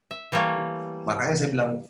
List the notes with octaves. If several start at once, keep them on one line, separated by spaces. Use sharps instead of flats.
E5
E3 G3 A3 A#3 C#5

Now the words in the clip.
Makanya saya bilang